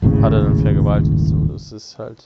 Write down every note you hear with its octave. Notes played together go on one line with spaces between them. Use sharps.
D#1 G#1 A2 C#3